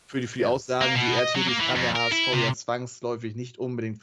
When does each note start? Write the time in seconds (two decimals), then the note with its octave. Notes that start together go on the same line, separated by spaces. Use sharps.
0.81 A#3
0.95 B2
1.19 D#5
1.35 F#3
1.49 A#3
1.61 E3
1.76 F2
1.96 A#4
2.12 E4
2.33 C3